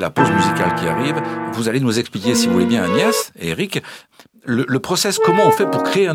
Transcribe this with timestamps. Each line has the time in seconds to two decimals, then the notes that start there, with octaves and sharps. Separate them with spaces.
0.17 A#2 E3 A5 E6 G6 E7
2.23 A#3 F4 B4
2.81 A4 B4 C#5
5.17 A4
5.59 F#3 A#3 C#4 D#4